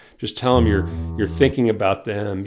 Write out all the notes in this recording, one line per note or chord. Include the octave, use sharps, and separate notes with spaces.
E2
E2